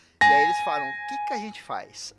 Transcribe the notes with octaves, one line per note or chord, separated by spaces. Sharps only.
G#5 A#6